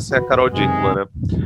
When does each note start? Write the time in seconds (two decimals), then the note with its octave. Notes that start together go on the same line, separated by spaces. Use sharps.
0.11 F#4 B4
0.54 F#2 C3 D#3 G#3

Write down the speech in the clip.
sem a Carol Dickman, né?